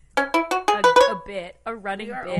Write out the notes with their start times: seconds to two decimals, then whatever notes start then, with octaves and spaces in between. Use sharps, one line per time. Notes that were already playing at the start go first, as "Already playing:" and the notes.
0.17 C#4
0.34 E4
0.51 F#4
0.68 G#4
0.84 B4
0.96 B4
1.01 C#5